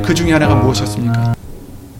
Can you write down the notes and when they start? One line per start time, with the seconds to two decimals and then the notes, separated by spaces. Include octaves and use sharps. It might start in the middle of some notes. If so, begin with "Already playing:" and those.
Already playing: G#2
0.41 G#2
0.72 G#2
1.02 A#2